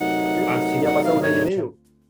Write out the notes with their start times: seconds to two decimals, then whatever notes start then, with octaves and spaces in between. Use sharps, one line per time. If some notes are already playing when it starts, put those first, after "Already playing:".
Already playing: C3 F#3 A3 D#4 A#4 F#5
0.85 F#5
1.04 F5
1.22 C#5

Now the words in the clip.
Sí, Ah, pues, sí, ya ha pasado sí, un año y medio.